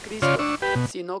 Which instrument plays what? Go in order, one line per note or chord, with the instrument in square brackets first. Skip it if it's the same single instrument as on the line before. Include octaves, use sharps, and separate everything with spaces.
[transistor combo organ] C#3 F4 C#5 D5 C6 F6
D4 C#6 E6
G4 B4
B2